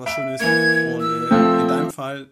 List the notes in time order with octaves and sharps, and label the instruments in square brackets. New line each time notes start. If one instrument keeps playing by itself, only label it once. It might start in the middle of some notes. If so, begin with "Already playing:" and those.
[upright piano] E5 D7
[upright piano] E3 A#3 [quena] G#6
[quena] E6
[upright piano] F3 A3 C4